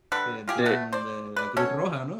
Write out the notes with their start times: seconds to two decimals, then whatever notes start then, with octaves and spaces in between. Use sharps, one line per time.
0.12 D3 G3 B4
0.48 F4 G4 G#4
0.65 A3 B3
0.93 C5 D5
1.36 B4 D5
1.56 B2 C#4 A4 C#5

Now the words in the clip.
en plan de la Cruz Roja, ¿no?